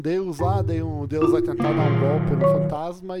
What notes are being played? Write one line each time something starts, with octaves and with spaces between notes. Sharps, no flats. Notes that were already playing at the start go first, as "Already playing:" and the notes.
F#2 A2
E4 F4
C#3 A#3 E4
A#2 D#3 F#3 F4
C#5 C#6